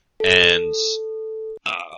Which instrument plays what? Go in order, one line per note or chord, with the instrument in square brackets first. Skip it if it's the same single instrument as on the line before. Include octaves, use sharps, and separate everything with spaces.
[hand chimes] A4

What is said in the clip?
and uh,